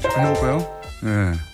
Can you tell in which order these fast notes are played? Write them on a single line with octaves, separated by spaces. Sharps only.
C5 A#5 D#5 G5 A4